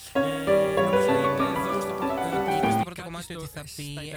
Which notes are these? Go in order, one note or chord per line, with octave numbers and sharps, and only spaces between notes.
C#4 C#5
G3 D5
G3 C#5
B4
C#3 A5
C#6
C#4 D6
B5
G3 D6
C#4 A5
E5
F#5
G3 F#5
G5
A2 G5